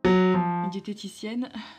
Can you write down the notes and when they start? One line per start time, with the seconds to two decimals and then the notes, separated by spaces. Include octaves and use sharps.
0.05 F#3
0.34 F3